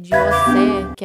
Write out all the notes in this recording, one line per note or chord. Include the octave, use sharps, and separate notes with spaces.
E2 C#3 B4 E5 F5 G#6
D6
B3 D4 G4
D1 C2